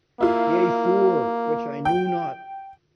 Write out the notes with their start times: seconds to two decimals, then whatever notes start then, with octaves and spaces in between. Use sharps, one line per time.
0.21 A#3 E4 F4
1.85 G5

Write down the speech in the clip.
yea, four which I know not."